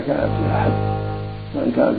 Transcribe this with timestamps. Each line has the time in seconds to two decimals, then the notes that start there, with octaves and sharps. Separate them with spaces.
0.18 G#1 D#3